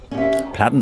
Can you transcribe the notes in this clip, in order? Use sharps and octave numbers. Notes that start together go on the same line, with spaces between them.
C#4 G4 E5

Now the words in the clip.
Platten.